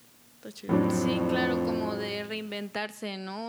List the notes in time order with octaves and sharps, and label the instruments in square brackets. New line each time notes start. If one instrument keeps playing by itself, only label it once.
[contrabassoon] F2 [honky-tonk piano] A2 F#3 D4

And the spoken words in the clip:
Está chido también. Sí, claro, como de reinventarse, ¿no?